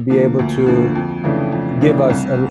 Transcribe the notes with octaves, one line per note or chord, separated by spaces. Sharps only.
D3 F3 A#3
D2
D3 F3 A#3
F2
C#3 E3 A3 D4
F2
C#3 E3 A3 D4
C2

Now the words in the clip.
be able to give us a,